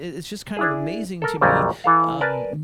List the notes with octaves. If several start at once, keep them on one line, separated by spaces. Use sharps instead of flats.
D4 E4 G#4
A4 A#4
A#1 F2 A#2 F#3 G3
E3 A4 F5
A#4 B4 D5 G#5 A5